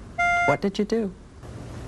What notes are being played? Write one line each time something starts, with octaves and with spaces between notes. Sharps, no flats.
F5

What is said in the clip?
What did you do?